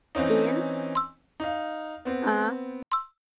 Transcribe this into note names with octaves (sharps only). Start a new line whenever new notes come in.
E3 C4 C#4 D#4
D#4 F5
B3 C4